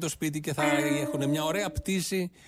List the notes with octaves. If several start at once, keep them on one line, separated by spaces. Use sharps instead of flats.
D4 D#4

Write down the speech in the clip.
το σπίτι και θα έχουν μια ωραία πτήση